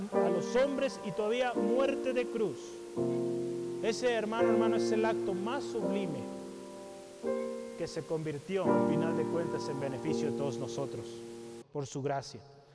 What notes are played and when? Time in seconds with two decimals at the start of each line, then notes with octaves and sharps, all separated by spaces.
0.12 G3 A#3 G4 D5
1.55 A#3 D4 F4 A#4
2.96 C3 F3 A#3 F4
4.39 A#2 A#3 F4 C5
5.81 G3 C4 A#4 D5
7.23 A#3 G4 C5
8.65 A#2 G3 D4 A#4
10.07 A#2 A#3 G4